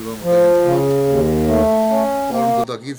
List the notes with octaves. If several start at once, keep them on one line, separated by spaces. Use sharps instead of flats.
F3
C#3
D#2
A3
C#4
A#3